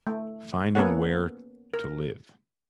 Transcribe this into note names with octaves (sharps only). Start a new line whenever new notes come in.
A3
A#3 B3 C#4 A4 C#5 F#5
A#4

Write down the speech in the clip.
finding where to live